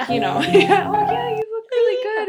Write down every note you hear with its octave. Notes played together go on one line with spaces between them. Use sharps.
C#3 F5
F5
F3
G5
C#3
G#5
G5
F#5